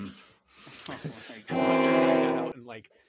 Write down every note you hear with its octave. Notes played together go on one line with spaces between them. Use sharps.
F#2 E3 C4